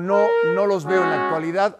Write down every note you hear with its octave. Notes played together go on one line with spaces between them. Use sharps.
A#4
G#3 C#4 F#4